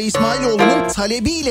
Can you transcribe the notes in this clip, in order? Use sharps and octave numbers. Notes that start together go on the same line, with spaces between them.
D3 C#5
F3 A#3 E4